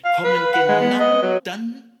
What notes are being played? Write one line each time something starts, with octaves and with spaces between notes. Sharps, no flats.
F5
B4
F#5
G#3
B3
D#5
F#3